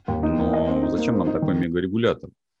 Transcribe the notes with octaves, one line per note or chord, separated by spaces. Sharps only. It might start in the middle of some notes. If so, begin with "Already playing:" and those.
D#2
D#4
A#3
D#5
C4
D#4
A#3
C5
D#4
D#3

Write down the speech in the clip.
но зачем нам такой мегарегулятор?